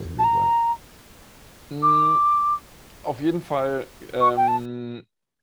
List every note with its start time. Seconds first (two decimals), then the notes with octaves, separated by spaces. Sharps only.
0.19 A5
0.24 A#5
1.83 D6
4.21 C#6
4.37 G5
4.48 A5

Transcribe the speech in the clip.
erhöhen wollen? Mm, auf jeden Fall, ähm,